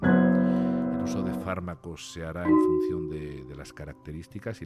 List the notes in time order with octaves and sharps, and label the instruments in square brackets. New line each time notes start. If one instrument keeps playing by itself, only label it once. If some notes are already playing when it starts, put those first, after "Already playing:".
[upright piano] F#1 F#2 B3 C5 F#6 G#6
[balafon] D#4 F#4